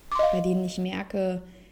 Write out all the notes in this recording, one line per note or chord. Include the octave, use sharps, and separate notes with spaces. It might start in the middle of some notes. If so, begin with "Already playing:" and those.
D#5 F5 C6 D6